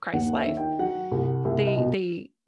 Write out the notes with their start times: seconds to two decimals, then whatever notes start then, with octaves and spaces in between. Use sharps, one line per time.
0.13 D#2 F#5
0.36 E5
0.46 D#3
0.57 G5
0.79 F#3 F#5
1.11 C2
1.45 C2 E5
1.67 D#5
1.78 B2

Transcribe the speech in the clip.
christ's life they they